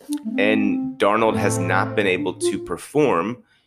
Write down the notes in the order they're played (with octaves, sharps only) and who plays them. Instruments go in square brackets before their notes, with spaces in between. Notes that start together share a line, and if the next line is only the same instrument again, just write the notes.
[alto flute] D4
A3
C4
[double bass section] A2 A3 C4
[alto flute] D4
F4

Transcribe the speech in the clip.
And Darnold has not been able to perform